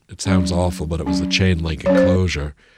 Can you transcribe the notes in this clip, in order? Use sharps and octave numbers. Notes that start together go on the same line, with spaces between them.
F#3 C#4
F#3 C#4
F#3 C#4 C#5
C5